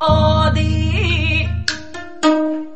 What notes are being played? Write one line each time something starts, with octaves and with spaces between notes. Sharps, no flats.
E2 A2 G#3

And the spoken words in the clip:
的。